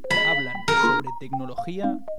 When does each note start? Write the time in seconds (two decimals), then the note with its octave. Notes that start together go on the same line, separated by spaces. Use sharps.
0.10 B5
0.68 A#4